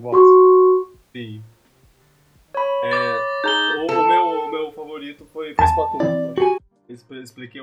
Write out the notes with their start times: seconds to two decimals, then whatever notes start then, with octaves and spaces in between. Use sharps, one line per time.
0.13 F#4 C6 C#6
2.54 C#5 B5
2.91 D6 A6
3.44 D#4 G#4 A#5 G6 G7
3.89 A4
5.59 E2 G#5 A5
6.00 E3 C4 E4 D5
6.38 F#4 G4 G#5